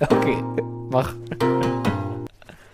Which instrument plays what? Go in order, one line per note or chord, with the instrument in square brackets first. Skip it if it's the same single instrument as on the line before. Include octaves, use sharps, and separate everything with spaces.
[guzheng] A#2 [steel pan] C4 D#4 G4 A#4
[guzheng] C3 [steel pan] C4 F4 A#4
[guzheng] A#2
G2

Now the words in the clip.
Okay. Mach.